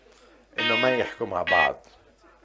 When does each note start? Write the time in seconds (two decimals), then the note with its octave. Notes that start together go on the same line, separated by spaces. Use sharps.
0.59 D#4
1.48 C#4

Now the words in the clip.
إنه ما يحكوا مع بعض